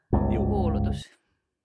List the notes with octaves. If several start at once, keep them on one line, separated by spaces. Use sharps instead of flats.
G1 C#2 G#2